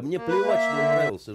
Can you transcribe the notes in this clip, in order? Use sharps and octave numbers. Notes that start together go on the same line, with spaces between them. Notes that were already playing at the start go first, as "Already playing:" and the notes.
A#3
B4
A#3
E5
D3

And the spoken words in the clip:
мне плевать, что он нравился